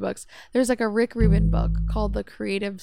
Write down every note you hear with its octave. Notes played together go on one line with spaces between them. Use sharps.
G#1 E3